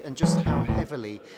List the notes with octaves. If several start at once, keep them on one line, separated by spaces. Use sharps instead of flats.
E3 F#3 G#3
D#1 A1 E2 A#2
G1 C#2 A2